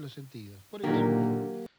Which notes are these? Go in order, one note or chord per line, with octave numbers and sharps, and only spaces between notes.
A#2 D3 D#3 F#3 A#3 G4